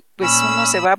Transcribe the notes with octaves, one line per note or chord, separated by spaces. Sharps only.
A#2 C#4 B5 E6